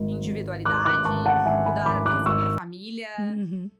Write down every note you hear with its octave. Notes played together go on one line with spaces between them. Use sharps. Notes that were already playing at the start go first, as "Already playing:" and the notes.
Already playing: G#1 G#2
G#2
G#1 D6 F#6
D6 F#6
G#1 A5 C#6
F#5 A5
G#1 E5 G#5
G#5 B5
G#1 B5 D6
D6 F#6
G#1 C#6 E6